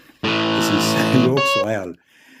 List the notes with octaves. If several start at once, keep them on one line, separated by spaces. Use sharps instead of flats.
A2 E3
C#5